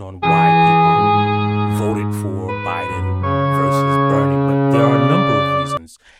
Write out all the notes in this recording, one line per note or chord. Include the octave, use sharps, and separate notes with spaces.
E3 G#4
G#2
B4
F#2
C#3 C#5
D5